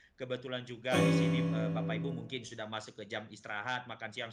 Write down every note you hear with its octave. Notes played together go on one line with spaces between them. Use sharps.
G2 E3 C#4 C#5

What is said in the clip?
Kebetulan juga di sini uh, Bapak Ibu mungkin sudah masuk ke jam istirahat, makan siang,